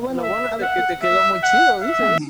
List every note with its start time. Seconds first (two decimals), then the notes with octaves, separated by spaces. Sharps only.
0.23 E5
0.62 F#5
1.02 E5
1.43 F#5
1.82 E5